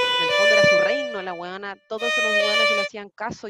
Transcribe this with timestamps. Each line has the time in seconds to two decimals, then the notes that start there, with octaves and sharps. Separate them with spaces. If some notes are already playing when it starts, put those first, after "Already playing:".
Already playing: B4
0.31 D5
2.00 D#5
2.42 D5